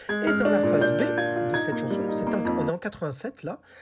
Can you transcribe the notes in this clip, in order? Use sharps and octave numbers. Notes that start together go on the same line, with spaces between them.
G#3 G#6
G#3 F6
D4
A#2
D4 G6
D4
F4 G#6
F4
D#4 G#6
A#3
G3
D#4
A#3
F2